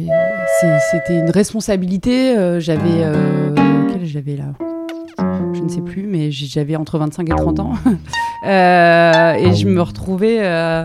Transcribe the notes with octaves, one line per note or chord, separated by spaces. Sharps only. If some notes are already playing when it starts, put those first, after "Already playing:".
C#5 E5
G#2 G3
F#3 C4
G3 A#3 C#4
E4
F#2
F3
D#2
A#5
A5
G#2